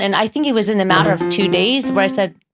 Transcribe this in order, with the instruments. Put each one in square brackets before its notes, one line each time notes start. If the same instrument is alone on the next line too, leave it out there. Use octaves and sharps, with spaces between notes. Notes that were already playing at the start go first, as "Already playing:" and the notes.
[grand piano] E3
D#3
E3
F3
F3
F#3
C4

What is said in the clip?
And I think it was in a matter of two days where I said,